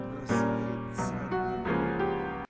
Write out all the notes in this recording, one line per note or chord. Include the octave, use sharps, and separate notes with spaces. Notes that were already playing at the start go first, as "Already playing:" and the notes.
Already playing: A#2 G3 C4
A#2 G3 A#3 C#4
C2 B2 F#3
F#4
C#2 C#3 F3 A#3 C#4
G4